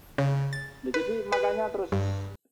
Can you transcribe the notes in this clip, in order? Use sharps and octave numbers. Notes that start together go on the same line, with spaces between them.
C#3
A6
B4
B4
G2